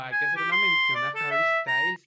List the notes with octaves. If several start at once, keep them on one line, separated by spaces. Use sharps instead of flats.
G#5
G4
C6
D5
A4
E5
A#5